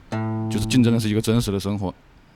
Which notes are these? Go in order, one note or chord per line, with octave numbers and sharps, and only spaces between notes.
A2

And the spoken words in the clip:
就是竞争的是一个真实的生活，